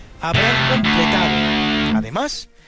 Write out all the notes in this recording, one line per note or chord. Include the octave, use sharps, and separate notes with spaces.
C3 A3
D2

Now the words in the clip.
habrán completado, además,